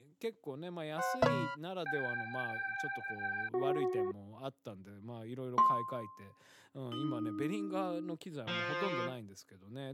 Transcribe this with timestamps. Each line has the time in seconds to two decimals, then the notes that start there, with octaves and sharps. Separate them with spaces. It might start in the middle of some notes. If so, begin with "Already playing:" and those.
0.98 C5 F#5
1.22 B2 D#3 B3 C#5 E5 B5 F6
1.86 G5
3.54 F#4
5.58 C6
6.92 D#4
8.48 F3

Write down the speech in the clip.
結構ね、まあ安いならではの、まあ、ちょっとこう、悪い点もあったんで、まあ、いろいろ買い替えて、うん、今ね、ベリンガーの機材はもうほとんどないんですけどね。